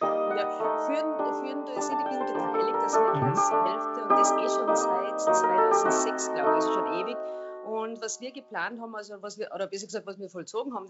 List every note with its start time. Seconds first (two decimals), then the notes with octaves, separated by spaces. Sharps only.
0.01 G3 A#3 D#4 D#5
0.30 F#5
0.60 A3 D#4
1.19 G3 D4
1.76 G3 D4 A5
1.91 A5
2.06 G5
2.21 C5
2.34 G3 A#3 D4 C5
2.54 A4
2.74 A#4
2.93 A3 D4 A4
3.08 G4
3.22 G4
3.37 G4
3.51 A3 D4
4.09 G3 C4 D#4 G4
4.67 G3 A#3 D#4
5.27 F#3 A#3 D#4
5.43 A#4
5.58 A4
5.71 G4
5.85 A3 C4 D#4 F#4
6.43 A3 D#4